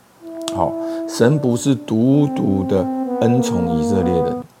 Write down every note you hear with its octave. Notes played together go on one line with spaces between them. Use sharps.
E4
D4
C4
C4
C4
B3
A#3
A#3
B3